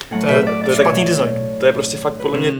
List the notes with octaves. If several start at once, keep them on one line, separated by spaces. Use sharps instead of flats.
A2 F#3 A3 F#5
E5
D5
D5
C#5
B4